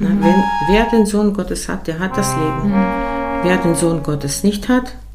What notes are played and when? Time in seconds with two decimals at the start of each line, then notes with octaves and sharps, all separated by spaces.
0.23 G#5 A#5
2.11 C3 C4
2.73 A#3 C#4